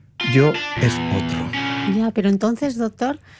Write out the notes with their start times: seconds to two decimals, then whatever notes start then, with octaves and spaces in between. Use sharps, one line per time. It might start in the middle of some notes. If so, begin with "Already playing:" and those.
0.21 F4
0.55 D5 A5
0.77 E2 A#2
1.54 D3 C#4